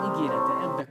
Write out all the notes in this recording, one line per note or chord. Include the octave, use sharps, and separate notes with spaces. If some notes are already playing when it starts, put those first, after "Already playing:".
Already playing: C3 G3 A3 A#4 C5 D#5
A2 A3 C5
C3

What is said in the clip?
ígérete, ebbe